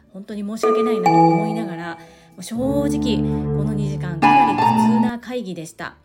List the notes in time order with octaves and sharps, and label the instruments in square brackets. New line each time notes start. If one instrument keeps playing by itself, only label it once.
[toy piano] A4
[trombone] E3 [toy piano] G#5
[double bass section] D2 D3
[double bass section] A2 [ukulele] D4 G#5 B5
[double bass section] B2 A3 [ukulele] A5 A#5